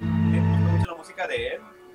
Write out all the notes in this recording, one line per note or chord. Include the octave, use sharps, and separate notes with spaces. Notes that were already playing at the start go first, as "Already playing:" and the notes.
Already playing: G2 E3 A3 A#5
A5